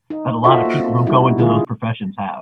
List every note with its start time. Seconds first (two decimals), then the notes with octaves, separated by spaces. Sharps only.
0.10 D#4
0.44 F4 F#4 A4 C5 D#5 E5
0.65 A#3
0.79 C4
1.07 G3 D#4 E4 F#4
1.38 D3 D#3 G#3 E4 F4 G#4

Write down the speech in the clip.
that a lot of people who go into those professions have.